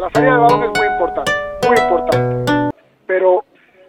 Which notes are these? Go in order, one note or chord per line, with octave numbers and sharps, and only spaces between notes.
D3
G#3
F#5
D5
B3
E5
B2
D4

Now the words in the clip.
La salida de balón es muy importante muy importante. Pero